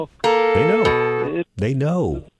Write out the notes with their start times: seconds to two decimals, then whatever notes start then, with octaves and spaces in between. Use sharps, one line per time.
0.24 A#3 A4
0.85 B2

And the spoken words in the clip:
know? They know. They know.